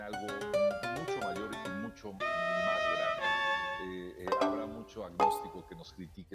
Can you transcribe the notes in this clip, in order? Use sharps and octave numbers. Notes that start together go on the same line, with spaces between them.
F#5
C#4
G#3
D5
F5
F4
F#4
G4
F5
C#4
A3
C#4
D#5 E5
C#5 A5
G3 C5
G3 D4 E5
G#4 G#5 A5